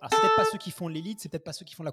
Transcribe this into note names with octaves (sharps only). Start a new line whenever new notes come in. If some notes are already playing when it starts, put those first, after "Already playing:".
A4